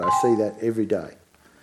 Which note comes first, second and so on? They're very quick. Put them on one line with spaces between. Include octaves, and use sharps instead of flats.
C6 G#5 G5